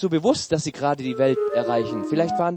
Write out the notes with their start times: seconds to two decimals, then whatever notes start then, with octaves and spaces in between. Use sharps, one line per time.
1.03 A4
1.33 G#4
1.51 D5
1.64 F4
1.87 D#4
2.12 G#3
2.26 F#5